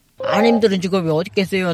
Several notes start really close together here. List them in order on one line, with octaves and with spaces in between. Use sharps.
C5 C#5 D#5 G5 G#5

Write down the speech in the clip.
안 힘든 직업이 어디 있겠어요.